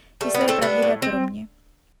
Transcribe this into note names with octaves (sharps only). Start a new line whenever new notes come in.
G3 A3
B3
A2
A3 C4
G3 B3 D4
A2
C4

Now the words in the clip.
jestli je pravdivé pro mě.